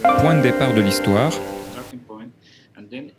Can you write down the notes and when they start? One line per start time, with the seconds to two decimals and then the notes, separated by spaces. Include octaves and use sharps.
0.05 G2 C4 D4 A#4 C5 F5 D6